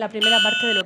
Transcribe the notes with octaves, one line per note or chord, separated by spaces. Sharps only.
F#6 E7 F#7 G7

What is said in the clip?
la primera parte de lo